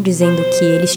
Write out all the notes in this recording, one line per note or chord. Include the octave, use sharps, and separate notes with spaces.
C5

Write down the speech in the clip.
dizendo que eles